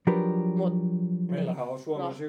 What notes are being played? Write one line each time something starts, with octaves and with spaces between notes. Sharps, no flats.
F3 F#3 D4 G4 A#4 B4